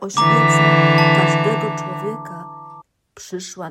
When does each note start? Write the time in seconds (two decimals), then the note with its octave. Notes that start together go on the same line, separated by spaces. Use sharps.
0.17 D3 E3 A#5 D6
0.98 A5